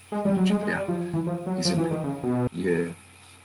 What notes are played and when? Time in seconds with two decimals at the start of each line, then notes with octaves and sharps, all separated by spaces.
0.12 G#3
0.25 G3
0.37 F#3
0.50 G#3
0.63 G#3
0.76 G3
0.88 F3
1.14 E3
1.27 F3
1.46 F#3
1.65 F3
1.77 E3
1.91 D#3
2.04 C#3
2.23 B2